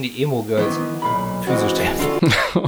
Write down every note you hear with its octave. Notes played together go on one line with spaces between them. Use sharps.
D#3 E3 B3
B1 A#2 B5
E3 G#3 C4 F#4
D3 F4 F#4 A4